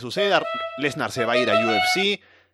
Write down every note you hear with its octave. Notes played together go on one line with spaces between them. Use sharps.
D#5
E5
E5
D#5
E5
F#5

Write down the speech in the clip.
suceda. Lesnar se va a ir a UFC,